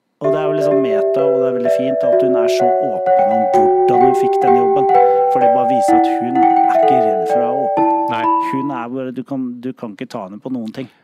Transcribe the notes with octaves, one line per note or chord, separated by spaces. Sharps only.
G4 E5
D5
G4 E5
B4
D5 E5
D5
F#4 E5
C#5 F#5
C#5 F#5
G5
F#5
F#4 G5
F#5
G4 G5
F#5
G4 G5
F#5
B4 G5
D5 G5
E4 F#5
E4 F#5
G5
F#5
G5
F#5
E5
A4 F#5
D5 G5
E4 A5
E4 B5